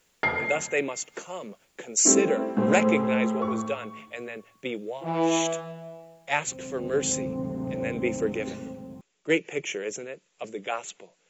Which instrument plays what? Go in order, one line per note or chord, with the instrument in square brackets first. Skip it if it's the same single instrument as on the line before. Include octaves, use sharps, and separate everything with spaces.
[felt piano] C7
[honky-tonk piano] G3 A3 C4 C#4 E4
A2 G#4 C5
C#6
[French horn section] E3
[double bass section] G#1 D2 C3 F#3 C4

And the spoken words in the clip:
And thus they must come consider, recognize what was done, and then be washed. Ask for mercy, and then be forgiven. Great picture, isn't it, of the gospel,